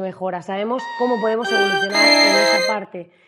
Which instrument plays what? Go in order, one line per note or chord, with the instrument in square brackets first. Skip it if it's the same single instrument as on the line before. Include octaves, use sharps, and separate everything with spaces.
[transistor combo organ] A#5
[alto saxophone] G4 [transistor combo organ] G5 [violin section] G6
[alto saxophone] D4 [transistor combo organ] E4 G#5 A#5 [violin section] D#5 C7
[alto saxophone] C5